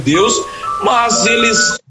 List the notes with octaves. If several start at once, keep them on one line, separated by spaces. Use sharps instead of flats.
D6
G#4 B4 D5 C#6
E6
D6
G#4 B4 D5 E6
F#6
E6
F#6